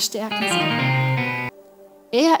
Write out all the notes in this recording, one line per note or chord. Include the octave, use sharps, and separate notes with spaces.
G#3 G#4
G3 G4
F3 F4
D#3 D#4
A#2 A#3
C3 C4
B2 B3